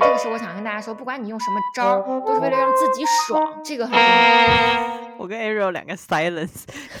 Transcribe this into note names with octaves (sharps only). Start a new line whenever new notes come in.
B4 D5 D#5 F5 B5 C#6
B5
G3
C4
A4
E3
C5
A#5
D#6
D#4
A#3 B3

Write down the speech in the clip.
这个是我想跟大家说，不管你用什么招儿，都是为了让自己爽，这个很重要。我跟 Ariel 两个 silence。